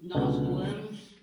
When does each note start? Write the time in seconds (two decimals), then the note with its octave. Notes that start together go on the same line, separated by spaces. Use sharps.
0.15 C#2 B2 D3